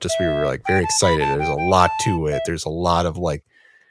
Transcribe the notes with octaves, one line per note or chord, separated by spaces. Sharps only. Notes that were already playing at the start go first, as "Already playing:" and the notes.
E5
G5
A5
B5
A5
G5
G5
A5
E5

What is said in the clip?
Just we were like very excited. There's a lot to it. There's a lot of like,